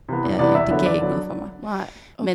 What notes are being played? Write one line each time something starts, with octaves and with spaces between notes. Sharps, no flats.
C3 E3 B3
E2
C3 E3 B3 D5
E2 E5
D3 F#3 B3
E2 D5
D3 F#3 B3